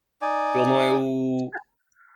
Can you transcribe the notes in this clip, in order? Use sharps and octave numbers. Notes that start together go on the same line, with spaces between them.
D#4 D5 G#5